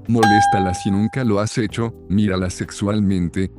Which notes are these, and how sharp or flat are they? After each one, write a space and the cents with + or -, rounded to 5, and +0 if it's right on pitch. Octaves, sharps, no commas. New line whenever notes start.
G5 +40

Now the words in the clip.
moléstala si nunca lo has hecho, mírala sexualmente,